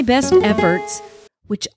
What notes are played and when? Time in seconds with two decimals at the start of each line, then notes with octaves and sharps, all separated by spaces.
0.23 C#4
0.32 F#4
0.40 A4
0.49 A3
0.58 G#4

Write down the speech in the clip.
best efforts, which